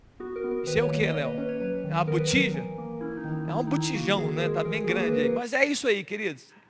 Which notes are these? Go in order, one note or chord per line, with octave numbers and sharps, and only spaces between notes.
B3 F#4
A#4
B3
A#4
D#3 B4
C#5
A#3
D#5
A#3 C#5
B4
C#4 B4
C#5
F#3 B4
D#3
B3 A#4
B4
A#4
F#3
E3
A#3
C#4 E4
D#4
D#3
D#4
D#3 E4
D#4
D#3 E4
A#3 F#4
D#3 G#4
A#4
G#3 G#4
E3 A#4
G#4
A#3 F#4
G#4
B4
A#3 A#4
B4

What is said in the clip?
Isso é o que, Léo? É uma botija? É um botijão, né? Está bem grande aí. Mas é isso aí, queridos.